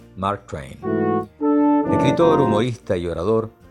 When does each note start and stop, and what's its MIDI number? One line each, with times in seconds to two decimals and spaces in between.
0.84 1.19 44
0.84 1.19 52
0.84 1.19 57
0.84 1.19 64
0.84 1.19 66
1.41 1.79 62
1.41 1.79 69
1.84 2.14 30
1.84 2.14 52
1.84 2.14 61
1.84 2.14 62
2.19 2.57 30
2.19 2.57 39
2.19 2.57 48
2.19 2.57 65
2.19 2.57 72
2.19 2.57 82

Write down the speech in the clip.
Mark Twain. Escritor, humorista y orador,